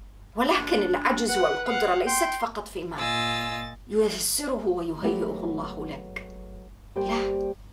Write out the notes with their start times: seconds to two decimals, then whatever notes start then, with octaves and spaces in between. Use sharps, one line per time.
0.55 D4
1.29 B4 F#5
1.66 F5 F#5
2.07 G5 C6
2.98 A#2 F4 D#5 G#5 E6 A6
5.02 F#3 G#3 A3 B3 G4
6.96 G3 A#3 G4 C5 G5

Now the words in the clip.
ولكن العجز والقدرة ليست فقط فيما ييسره ويهيئه الله لك. لا